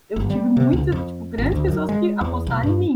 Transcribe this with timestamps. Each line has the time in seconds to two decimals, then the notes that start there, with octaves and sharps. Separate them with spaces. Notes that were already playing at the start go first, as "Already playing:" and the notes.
0.16 G1
0.30 G3
0.57 C3
0.73 C#2
0.92 F2
1.38 G#1
1.52 D2
1.68 F#2
1.89 G#3
2.21 E2
2.47 B1
2.63 G2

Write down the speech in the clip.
eu tive muitas, tipo, grandes pessoas que apostaram em mim